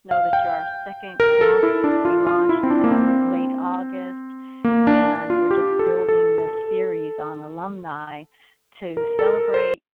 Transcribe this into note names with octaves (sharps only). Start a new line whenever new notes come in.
F5
G5
A#4
A4
E4
D4
F4
F4
E4
C4
D4
A#3
C4
A#3
D4
F4
G4
A4
A4
A4
A#4
A4
A#4
C5